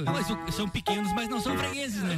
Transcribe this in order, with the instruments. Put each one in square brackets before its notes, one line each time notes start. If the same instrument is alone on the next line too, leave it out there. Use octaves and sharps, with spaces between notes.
[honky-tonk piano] E3
G#4
F#2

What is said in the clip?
Não, mas o, são pequenos, mas não são fregueses, né?